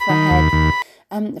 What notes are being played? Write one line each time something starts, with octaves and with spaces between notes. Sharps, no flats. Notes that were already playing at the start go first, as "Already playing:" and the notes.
Already playing: B5
D#3
D#2
D#2